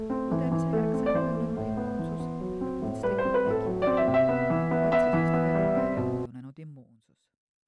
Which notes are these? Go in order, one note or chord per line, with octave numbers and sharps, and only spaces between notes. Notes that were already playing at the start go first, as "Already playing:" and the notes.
Already playing: A3
C4
E3
E3
A3
C4
D5
E3 C5
A3
A2
B3
E3
B3
F#3
C4
A2
G3 B4
C5
C4
B4
A2
A4
F#3
C4 D5
E5
C3
E5
B3
E3
B3
B3 E5
E3
B3
G3
C4
B2